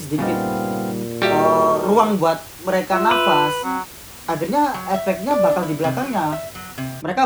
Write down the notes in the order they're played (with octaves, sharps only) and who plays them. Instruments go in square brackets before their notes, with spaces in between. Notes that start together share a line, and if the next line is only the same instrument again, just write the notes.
[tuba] A#2 [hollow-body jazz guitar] C#3 G3 D#4 [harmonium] B3 C4 F5
[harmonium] D#2 A4 A#4 [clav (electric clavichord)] G3 G4 [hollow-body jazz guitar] F#4 E5
[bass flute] F4 [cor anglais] E5
[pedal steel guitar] B4
[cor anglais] F#3 [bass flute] C4
[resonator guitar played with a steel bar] F#3
E5
D5
D4
E4
C3
F#3
E5
F#3
C3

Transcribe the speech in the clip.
sedikit eh, ruang buat mereka nafas akhirnya efeknya bakal di belakangnya. Mereka